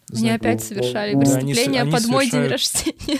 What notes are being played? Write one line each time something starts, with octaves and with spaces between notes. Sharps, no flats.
A2
B2
C#3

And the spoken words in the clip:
Они зна- опять совершали Да, они преступление они под мой день рождения.